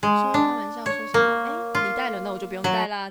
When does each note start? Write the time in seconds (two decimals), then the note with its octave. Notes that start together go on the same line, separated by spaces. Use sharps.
0.03 G#3
0.34 D4
0.86 C#5
1.14 A#3
1.75 F4
2.64 F#3